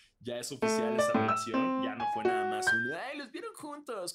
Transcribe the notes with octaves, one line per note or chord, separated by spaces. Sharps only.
A3
D5
A2
E6
C4
G#5
F#4
G6